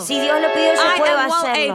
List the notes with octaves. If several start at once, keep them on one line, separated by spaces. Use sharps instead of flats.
F#4 G#4 C#5 E5 A5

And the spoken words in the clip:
Si Dios lo pidió, yo I puedo am well hacerlo.